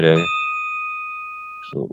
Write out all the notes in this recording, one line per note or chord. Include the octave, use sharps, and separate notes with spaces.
D#6 D#7 E7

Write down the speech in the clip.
ਰਹਿ ਗਏ? ਸੋ